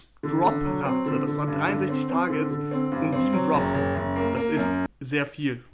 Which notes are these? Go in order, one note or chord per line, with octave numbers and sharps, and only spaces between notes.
D3
D3
F#3
C4
D3
D3
G2
D3
C4
C4
D3
D3
C4
G2
C4
F#3
F#1
F#1
F#1
A#3
A#3
F#2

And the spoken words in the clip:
Drop-Rate. Das waren 63 Targets und 7 Drops. Das ist sehr viel.